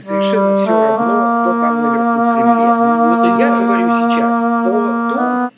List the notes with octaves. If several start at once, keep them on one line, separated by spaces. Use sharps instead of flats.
G3
G3
A3
A#3
A#3
B3